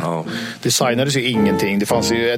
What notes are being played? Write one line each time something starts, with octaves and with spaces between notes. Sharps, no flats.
A#2 F3 A3
A#2 F3 A3
F2 C#3 E3 G#3 C#4 A4
F2 C#3 E3 G#3 C#4 A#4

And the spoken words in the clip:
ja. Det signades ju ingenting. Det fanns ju,